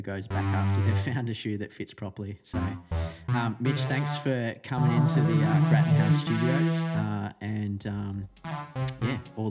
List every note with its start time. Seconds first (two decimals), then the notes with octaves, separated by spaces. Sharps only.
0.30 G2
2.54 F2
2.91 E2
3.28 B2
3.65 D3
3.76 C3
3.87 D3
4.78 D3
4.87 E3
4.97 D3
5.06 E3
5.15 D3
5.25 E3
5.33 D3
5.44 E3
5.53 D3
5.62 E3
5.71 D3
5.80 E3
5.90 D3
5.99 E3
6.09 D3
6.27 E3
8.44 E3
8.51 D3
8.76 C3
9.01 B2